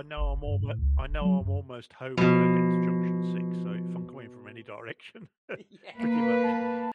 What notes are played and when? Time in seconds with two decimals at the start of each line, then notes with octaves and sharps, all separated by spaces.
0.17 F#1
0.33 E1
0.47 G2
0.60 A2
0.79 C#2
0.97 D1
1.10 F1
1.21 F#3
1.41 F#2
2.18 B2 F3
5.96 A#3 B4
6.44 A5